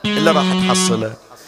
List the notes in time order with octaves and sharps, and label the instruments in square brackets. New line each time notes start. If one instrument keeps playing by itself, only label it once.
[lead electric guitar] G#3
F#3
F#3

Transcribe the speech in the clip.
اللي راح تحصله؟